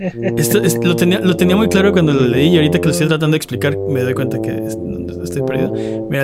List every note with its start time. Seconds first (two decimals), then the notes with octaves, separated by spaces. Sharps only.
0.15 A#2
1.06 A2
1.37 F2
1.99 E2
2.30 F2
3.52 G2
4.15 A2
4.77 F2
5.38 C3
5.69 A2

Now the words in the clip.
Esto, es- lo, tenía, lo tenía muy claro cuando lo leí y ahorita que lo estoy tratando de explicar me doy cuenta que es- estoy perdido. Mira,